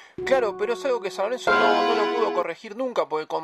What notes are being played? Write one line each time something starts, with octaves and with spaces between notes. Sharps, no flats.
F#4
B3 E4 F4 G#4 C5 F5 F#5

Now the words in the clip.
Claro, pero es algo que San Lorenzo no, no lo pudo corregir nunca, porque con